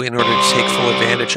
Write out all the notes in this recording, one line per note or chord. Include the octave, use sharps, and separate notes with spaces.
G3 C5